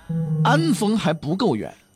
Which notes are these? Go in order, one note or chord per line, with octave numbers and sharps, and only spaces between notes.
E3
D#3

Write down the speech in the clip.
安丰还不够远，